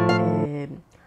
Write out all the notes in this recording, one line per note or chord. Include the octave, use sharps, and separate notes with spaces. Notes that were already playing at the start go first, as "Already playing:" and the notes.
Already playing: A2 F3 A3
F5